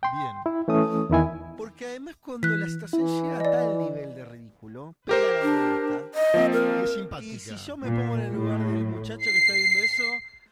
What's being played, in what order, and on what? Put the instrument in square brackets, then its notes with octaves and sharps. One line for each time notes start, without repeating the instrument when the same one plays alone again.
[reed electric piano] G5 C6
E4
E3 A3 C#4 D#6
E2 D#3 E4 G#5
[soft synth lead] E3 [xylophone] F#6 B6
[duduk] E3 [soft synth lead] E4
[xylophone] D5 D#5
[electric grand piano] G4 A#4 C5
[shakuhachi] D4
D#5
[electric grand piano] F3 A#3 C4
[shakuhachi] A#4
[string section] A#2
A2
C7